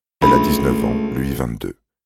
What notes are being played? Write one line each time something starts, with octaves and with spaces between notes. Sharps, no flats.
C#2 A3 D4 B5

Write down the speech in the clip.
Elle a 19 ans, lui 22.